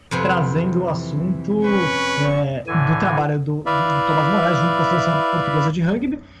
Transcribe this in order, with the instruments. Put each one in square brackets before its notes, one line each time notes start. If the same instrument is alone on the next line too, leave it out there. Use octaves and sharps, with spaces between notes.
[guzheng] F2 C3 B3 [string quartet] E3
[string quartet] C#4 C#6 [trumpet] B4
[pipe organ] A2 D3 E3 G#5
[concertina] E4 B4 D5 E5 F5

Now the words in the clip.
trazendo o assunto é, do trabalho do, do, do, Thomas Moraes junto com a seleção portuguesa de rugby,